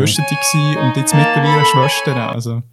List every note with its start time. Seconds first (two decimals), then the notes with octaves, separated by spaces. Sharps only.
0.16 C#5 G#5
0.75 D#4
1.10 A#3 A5
1.44 A4 B5
1.79 C#5 G#5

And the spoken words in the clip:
Geschwister und jetzt mittlerweile Schwestern. Also.